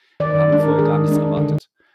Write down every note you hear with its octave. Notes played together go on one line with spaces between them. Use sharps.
D#3 D5
G#3 D4
A#4
D#3 G#4
G#3 D4
D3